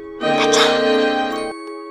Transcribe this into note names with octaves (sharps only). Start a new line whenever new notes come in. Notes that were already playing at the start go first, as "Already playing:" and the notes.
D3 A#3 C4 D#5 G5